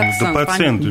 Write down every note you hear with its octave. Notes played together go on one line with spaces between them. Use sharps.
F#5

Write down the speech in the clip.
процент понятно.